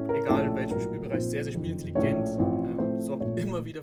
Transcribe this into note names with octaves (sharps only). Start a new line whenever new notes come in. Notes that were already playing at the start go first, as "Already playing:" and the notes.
Already playing: A2 A3 C#4
A#4
A#1 A2 A3 C#4 A4
A#1 A2 F#3 A#4
A#4
A#1 A#2 F3 C4 D#4 C5
F#1 F2 D#3
A#1 A2 A3 C#4 C#5
A1 A2 F3 C4
A2 F3 A3 C4 C5
A#1 A#2 A3 C#5